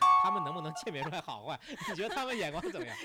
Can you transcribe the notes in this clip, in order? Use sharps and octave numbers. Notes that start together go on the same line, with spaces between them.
F#5 A5 C#6 D6